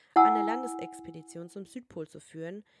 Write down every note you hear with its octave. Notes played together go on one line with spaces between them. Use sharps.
E4 F#5 G#5 A5 E6